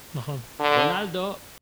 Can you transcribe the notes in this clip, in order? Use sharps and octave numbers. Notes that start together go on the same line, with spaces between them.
D3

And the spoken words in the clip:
נכון. רונלדו